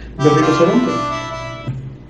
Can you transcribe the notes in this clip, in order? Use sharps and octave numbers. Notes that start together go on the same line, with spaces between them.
E4 G4
G4
D4 F4
E4
D4
E4
E4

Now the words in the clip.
de rinoceronte.